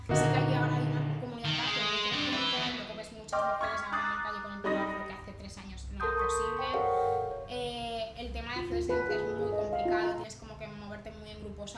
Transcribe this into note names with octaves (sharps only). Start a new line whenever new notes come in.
A#2 D3 D#3 A#3 D#4 F#4
D#3
G#3 G#4
G3 D4
B4 E5
B2
D#5 G5 C6 D6 F6
C#6 F6 G#6 B6
A#5 D6 D#6 F#6 A6 C7
G3 D#4 B5 D#6 A#6
A4 A#4 A5 C6 D#6 G6
A5 C6 C#6 D#6 G6 B6
C5 G5 C#6
G4 A4 A#4 C#5 F5 F#5
C#5
F4
F4
B4
G#4
A4
G#4
D#5
F5
F4
A#5